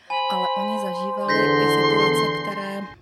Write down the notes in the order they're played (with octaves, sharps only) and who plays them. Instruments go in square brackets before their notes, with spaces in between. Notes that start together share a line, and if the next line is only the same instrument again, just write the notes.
[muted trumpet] C5 [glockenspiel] G#5 [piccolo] B5
[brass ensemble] E2 D3 [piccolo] C6 [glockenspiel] G6 A#6 B6